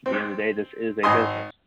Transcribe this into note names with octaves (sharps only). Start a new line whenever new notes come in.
C4
G#1 D#5 G#5 B5 C6 D#6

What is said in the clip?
At the end of the day, this is a business.